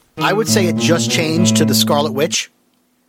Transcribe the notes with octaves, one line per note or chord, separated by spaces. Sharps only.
D#3
A2
A#2
B2
A2